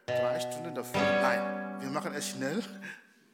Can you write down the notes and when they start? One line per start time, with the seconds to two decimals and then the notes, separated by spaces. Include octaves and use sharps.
0.08 B2
0.94 G3 B3 C#4